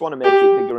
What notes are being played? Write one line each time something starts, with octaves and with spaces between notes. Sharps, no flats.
G4